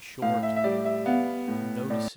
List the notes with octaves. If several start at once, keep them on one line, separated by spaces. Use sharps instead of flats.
A2 F5
E5
E5
G3 D5
E5
B3 F5
A2
A2 D5